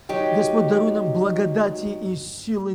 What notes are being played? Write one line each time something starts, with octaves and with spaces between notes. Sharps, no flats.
F#3 D#4 G4